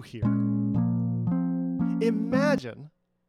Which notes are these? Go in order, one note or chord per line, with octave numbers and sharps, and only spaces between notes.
A#2 G#3 C#4
A#2 F3 A#3
F3 C4
F3 A#3 C#4
E3 G#3 C4